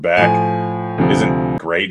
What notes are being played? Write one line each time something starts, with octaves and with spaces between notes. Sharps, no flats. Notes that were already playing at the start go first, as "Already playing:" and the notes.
A2 F3 G#5
D2 C3 F3